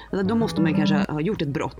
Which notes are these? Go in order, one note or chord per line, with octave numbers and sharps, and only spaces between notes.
G2
E3
G3
F3
G3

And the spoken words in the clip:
Alltså, då måste man kanske ha gjort ett brott.